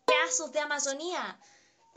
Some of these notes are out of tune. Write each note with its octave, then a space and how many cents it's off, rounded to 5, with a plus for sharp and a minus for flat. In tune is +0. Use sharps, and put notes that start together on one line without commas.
B4 +45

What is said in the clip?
pedazos de Amazonía.